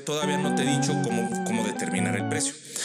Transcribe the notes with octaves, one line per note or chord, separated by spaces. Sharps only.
F#3 A5
B3 G5
C#3 G5
F#3 G5
F#3 G5
F#3 G5
B3 A5
B3 G5
A2 F#5
C#4 F#5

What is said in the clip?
Todavía no te he dicho cómo, cómo determinar el precio.